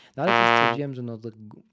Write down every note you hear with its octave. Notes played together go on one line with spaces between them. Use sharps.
A#2